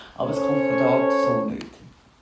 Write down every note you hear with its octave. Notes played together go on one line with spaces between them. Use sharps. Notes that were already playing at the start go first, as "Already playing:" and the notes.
C#4 A4 C5 C#5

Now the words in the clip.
aber das Konkordat so nicht.